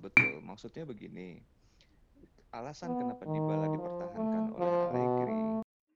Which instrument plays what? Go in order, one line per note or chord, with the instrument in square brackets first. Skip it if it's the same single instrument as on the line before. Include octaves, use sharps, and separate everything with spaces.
[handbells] D7
[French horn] B3
D#3
F3
A3
F3
B2
A3